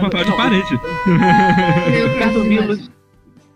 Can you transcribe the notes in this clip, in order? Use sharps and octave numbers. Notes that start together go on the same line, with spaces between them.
D#5 B5
B4
F4 G#5
C5